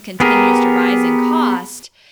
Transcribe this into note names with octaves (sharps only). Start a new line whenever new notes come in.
B3 G4 G#4 A#4